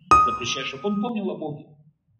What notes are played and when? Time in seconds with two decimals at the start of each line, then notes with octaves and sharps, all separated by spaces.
0.11 D#6